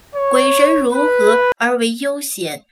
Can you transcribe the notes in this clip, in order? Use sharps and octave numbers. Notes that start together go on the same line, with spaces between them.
C#5
B4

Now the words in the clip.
鬼神如何而为悠闲？